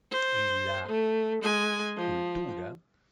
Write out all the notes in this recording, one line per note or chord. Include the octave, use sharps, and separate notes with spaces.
C5
A3
G#3 G#5
F3